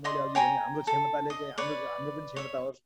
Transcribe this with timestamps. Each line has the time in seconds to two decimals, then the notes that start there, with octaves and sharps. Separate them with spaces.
0.04 D5 D#5 C6
0.35 C#5 G5 G#5 A#5
0.87 A4
1.30 D#5
1.58 B4 C#5 D5
2.36 C#5 E5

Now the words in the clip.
मैले अघि भने हाम्रो क्षमताले चाहिँ हाम्रो हाम्रो पनि क्षमता होस्